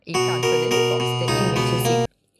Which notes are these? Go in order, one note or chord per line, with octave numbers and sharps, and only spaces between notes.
B2 F#4
B2 A#4
B2 A#4
B2
C#2 D#4
B2 B3
A#3